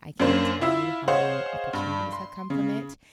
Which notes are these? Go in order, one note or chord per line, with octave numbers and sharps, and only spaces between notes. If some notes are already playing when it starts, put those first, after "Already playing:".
F#2 A#3 D4 C5 C#5
E4 F4 E5 F5 E6
G#4 C5 C#5 D#5 F5 F#5
G2
C6
C#3